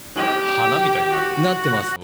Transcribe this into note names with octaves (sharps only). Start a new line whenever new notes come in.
G4
F#4